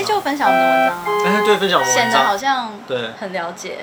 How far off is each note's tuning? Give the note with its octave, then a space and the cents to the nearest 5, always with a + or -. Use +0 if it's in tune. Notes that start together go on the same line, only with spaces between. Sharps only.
C4 +0 E5 +0 G5 -10
G#4 +0 C6 +0
F#5 +25 A#5 +30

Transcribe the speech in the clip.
哎、就分享我们的文章啊，哎对，分享我们显得文章，好像对很了解。